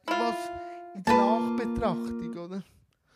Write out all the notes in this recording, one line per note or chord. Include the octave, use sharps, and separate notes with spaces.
E4 F4
A#3 F4 B4 A5